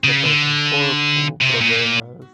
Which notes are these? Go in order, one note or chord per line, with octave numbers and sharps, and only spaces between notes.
C#3
D3
C3
A#2